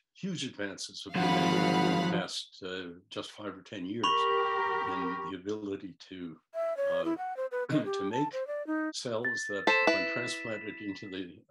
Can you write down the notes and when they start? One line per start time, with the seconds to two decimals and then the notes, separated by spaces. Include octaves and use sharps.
1.15 G#1 F3 F#3 F5 F#5 B5
4.04 G4 A#4 B5 C#6 F7
6.54 E5
6.77 C#5
7.05 E4
7.18 F#5
7.37 C5
7.51 B4
7.71 D#5
7.85 G4
8.12 A5
8.33 C5
8.47 D5
8.67 D#4
9.25 A6
9.67 A4 C5 B6 E7
9.87 E4 B4